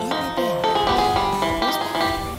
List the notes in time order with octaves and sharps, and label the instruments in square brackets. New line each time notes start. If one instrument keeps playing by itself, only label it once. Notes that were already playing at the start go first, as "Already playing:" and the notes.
Already playing: [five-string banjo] F3 A4
D#4
F3
D#4 A4
G#4
B3 G4
G#4
G3
E3
G4
D#4
G#4
E3
G4